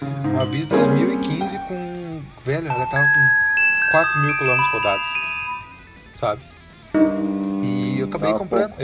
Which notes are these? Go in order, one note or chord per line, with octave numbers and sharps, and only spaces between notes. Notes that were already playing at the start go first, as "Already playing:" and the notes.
C#3
G#2
F#7
G3 A#3 C4 C#4 G#4
G5
A5
G#6
G#6
E7
G6
D#6
D7
E7
B5
F7
D#7
G2 D#4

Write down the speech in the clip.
Uma bis 2015 com, velho, ela tava com 4 mil quilômetros rodados, sabe? E eu acabei comprando, pouco.